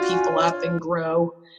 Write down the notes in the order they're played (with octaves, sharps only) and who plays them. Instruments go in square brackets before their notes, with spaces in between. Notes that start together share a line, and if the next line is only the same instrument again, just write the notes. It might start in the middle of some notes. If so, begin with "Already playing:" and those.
Already playing: [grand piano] D4 F4 [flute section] F#4
[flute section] G#5
C#5
C#5